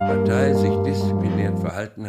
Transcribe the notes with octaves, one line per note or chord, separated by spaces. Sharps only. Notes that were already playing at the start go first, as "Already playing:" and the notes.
Already playing: G2 F5
A#3
G2
A#3
G2
G2
G2
G2
F2
A#3